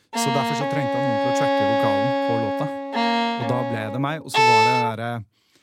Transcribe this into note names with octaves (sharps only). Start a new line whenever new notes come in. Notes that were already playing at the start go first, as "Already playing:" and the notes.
A#3
C#4
A#3
C#4
A4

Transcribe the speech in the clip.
Så derfor så trengte han noen til å tracke vokalen på låta. Og da ble det meg, og så var det derre